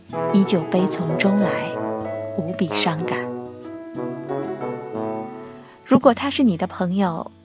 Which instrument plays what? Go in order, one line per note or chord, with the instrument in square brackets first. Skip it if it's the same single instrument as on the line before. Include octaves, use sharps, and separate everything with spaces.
[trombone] E3 [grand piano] E4 G#4
[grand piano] F#4 A4
F#4 A4
E4 G#4
[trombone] D#3 [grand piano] F#4
[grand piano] F#4
E4 G#4
[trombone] B2 [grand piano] C#5 E5
[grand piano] B4 D#5
[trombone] A2 [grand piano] B4 D#5
[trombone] A2
[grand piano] C#5 E5
[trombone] G#2
[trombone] B2 [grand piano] F#4
[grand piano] E4
[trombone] B2 [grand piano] E4
[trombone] C#3 [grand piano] F#4
[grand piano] E4
F#4
[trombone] B2 [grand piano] F#4 A4
[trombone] A2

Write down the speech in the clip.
依旧悲从中来，无比伤感。如果他是你的朋友，